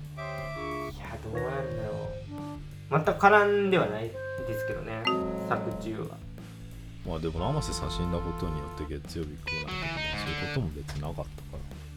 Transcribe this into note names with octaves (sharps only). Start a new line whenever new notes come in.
G4 C5 C#5 E5 D6 D#6
A#3 D4 E4 F4 G#4 C#6
D#3 B4 C#5 A#6
C5
A1
D4
F#3
C5
F2 F#3 G#3 C4 F#4
G#1 F4 A4
B4
F#3
E3
D#4
G#2
D3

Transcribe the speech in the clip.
いやどうなんだろう。全く絡んではないですけどね作中は。なまあでも生瀬さん死んだことによって月曜日来ないとかまあそういうことも別になかったから